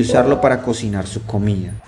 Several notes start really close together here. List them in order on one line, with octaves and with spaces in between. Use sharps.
B4 C5 F#5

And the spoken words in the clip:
usarlo para cocinar su comida.